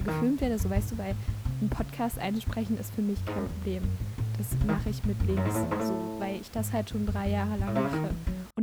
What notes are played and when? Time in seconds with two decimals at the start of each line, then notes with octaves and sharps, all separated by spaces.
0.01 C#3
0.08 D#3
0.42 E2
0.59 F#2
0.76 G#2
0.93 F#2
1.10 G#2
1.28 G#2
1.45 C3
1.79 C#3
2.13 C3
2.47 G#2
3.16 F#2
3.27 G#2
3.38 F#2
3.49 E2
3.83 F#2
4.00 G#2
4.18 A2
4.51 C3
4.61 C#3
4.69 D#3
4.78 A2
4.86 C3
5.03 A2
5.20 F#2
5.29 E2
5.37 F#2
5.45 G#2
5.54 A2
5.63 E2
5.71 G#2
5.79 A2
6.56 G#2
6.91 G#2
7.08 F#2
7.25 F#2
7.59 G#2
7.67 A2
7.75 C3
7.84 C#3
7.93 D#3
8.10 E3
8.27 F#3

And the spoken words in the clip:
gefilmt werde. So weißt du, weil ein Podcast einsprechen ist für mich kein Problem das mache ich mit links so, weil ich das halt schon drei Jahre lang mache. Und